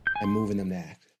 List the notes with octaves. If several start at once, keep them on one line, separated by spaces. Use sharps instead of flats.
G6
G#5
C6